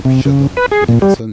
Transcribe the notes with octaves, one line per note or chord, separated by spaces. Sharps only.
C3
C#3
B4
G#4
A#2
G3